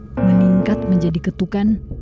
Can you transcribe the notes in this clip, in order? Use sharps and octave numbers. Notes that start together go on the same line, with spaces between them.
A#2 C4
A#2
A3
A3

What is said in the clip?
meningkat menjadi ketukan